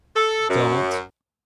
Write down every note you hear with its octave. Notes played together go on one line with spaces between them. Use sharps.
A4
F#2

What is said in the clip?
don't